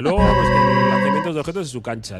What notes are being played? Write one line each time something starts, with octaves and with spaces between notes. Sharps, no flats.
B2 G3 C5 C#5 A#5 B5